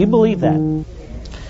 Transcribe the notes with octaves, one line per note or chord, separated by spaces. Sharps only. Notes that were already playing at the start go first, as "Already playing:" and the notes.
Already playing: F3
D#3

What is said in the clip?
you believe that?